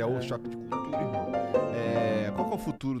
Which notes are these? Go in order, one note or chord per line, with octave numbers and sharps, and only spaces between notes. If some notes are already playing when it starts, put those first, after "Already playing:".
Already playing: F3
A#2
A#2
C4 A#5 D6
D#5 G5
G3
D#5 G5
C4
D5 F5
D3 C5 D#5
G2
D5 F5
G2
A3 F5 A5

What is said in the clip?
é, o É. choque de cultura, irmão. É, Qual que é o futuro